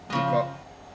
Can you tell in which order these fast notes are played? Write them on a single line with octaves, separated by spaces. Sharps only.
G#3 C#3 F3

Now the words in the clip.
We've got